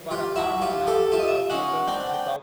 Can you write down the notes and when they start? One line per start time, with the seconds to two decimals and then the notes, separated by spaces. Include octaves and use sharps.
0.11 F4 G4
0.36 E4 F#4 E5
0.61 F4 G4
0.87 G4 A4
1.11 F4 G4 E5
1.19 D#5
1.28 E5
1.50 C#4 D#4 F#5
1.87 C4 D4 G5
2.00 F#5
2.13 G5